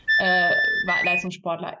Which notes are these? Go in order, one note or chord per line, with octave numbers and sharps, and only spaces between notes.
A6
A6
B6
D#7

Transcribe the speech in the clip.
äh, Leistungssportler.